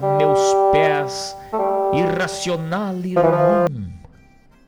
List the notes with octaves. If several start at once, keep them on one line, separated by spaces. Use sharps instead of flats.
G3
A3
G3
F3
E3
F3